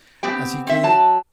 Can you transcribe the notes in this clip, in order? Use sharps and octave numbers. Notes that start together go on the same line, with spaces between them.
B3 C4 G4 G5
C4 E5
F#3 A5